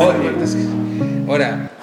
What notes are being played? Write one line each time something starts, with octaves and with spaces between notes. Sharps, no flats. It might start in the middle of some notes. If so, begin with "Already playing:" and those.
Already playing: G2 D#3 G3 A#3 D#4
F4
A#2 G3 A#3 D#4
C3 D#3 G#3 C#4